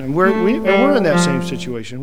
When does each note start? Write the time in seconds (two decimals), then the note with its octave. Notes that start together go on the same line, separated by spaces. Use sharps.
0.24 A3
0.66 G3
1.10 F3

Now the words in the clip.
And we're, we, and we're in that same situation.